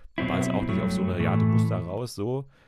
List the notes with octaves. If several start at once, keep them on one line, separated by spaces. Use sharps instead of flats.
B2 F#3 C4 E4
G2 F#3 A3
A2 E3 A3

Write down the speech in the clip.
Aber ja. als auch nicht auf so eine, ja, du musst da raus, so,